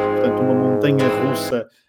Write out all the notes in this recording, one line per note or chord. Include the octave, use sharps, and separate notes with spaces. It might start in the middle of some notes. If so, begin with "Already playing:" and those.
Already playing: G#2 F3 G#3 C4
E3 G#3 C4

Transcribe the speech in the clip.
Portanto, uma montanha russa